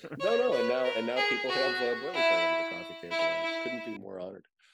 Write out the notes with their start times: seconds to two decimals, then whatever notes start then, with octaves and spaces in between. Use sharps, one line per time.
0.20 C#5
0.52 B4
0.85 A#4
1.17 G#4
1.49 F#4
2.14 E4
3.11 E4
3.44 E4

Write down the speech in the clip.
no, no, and now and now people have a boilerplate on their coffee table. I couldn't be more honored.